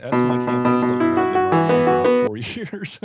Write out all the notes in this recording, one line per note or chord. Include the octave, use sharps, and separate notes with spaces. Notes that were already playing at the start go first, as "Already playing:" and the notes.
B2
B2
B2
B2
B2
E4
F#4
F#4
E3
B3
F#4
B3